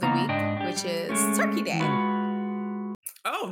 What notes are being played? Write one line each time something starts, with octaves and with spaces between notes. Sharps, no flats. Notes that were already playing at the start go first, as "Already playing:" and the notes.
C#3 A#3 B3 D#4 F5 A#5
G#2 D4 D#5 G5
D4 G4
G3
G#3 A3 C#4
G#3 F4 F#4 B4